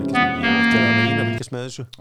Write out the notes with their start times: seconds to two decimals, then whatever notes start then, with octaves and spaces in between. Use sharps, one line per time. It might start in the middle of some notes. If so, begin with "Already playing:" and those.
Already playing: F2 C3 E3 G#3 C#4
0.14 B3
0.42 A#3
0.72 A2 F3 G#3